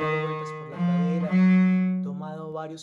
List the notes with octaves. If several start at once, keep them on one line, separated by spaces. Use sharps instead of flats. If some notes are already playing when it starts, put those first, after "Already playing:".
Already playing: D#3
F3
F#3